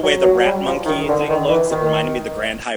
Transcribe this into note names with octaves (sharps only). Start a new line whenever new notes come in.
F#3
F#3
G3
F3
D#3
D3
D#3
E3
D#3